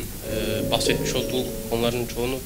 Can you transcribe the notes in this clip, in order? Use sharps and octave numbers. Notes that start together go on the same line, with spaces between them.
C#5
A2 F3 A3 C5
C#5
F2 C3 D#3 C#5
C5
F#2 D#3 F#3 A3 A#4
A#2 A3 C#5